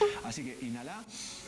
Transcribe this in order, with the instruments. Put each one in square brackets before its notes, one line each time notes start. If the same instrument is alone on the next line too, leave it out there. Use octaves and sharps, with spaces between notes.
[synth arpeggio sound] G#4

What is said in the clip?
Así que inhala,